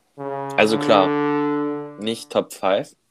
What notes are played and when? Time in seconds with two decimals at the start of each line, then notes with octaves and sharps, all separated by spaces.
0.18 C#3
0.69 D3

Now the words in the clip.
Also klar, nicht Top 5.